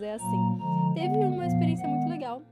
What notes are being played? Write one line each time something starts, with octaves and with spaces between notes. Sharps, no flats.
A#2 F#3 A#3 A#5
D3 F3 G#3 A#5
D3 G#3 B3 F#5
A#2 F3 B3 F5
D#3 G#3 B3 F#5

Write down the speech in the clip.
é assim teve uma experiência muito legal,